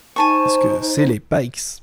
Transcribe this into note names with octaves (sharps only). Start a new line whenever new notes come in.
D#4 C5 G#5 A5 C#6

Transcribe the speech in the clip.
parce que c'est les Pikes